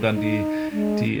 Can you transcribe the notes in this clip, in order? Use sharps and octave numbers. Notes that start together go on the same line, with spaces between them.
D#4
G#3 D4